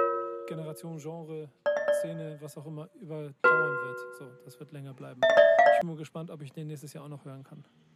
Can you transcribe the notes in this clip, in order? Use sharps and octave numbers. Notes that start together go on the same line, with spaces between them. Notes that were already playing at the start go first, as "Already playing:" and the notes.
Already playing: F4 A#4 C#5
D5
D#5
D5
F#4 B4
E5
D#5
D5 E5
F5
D5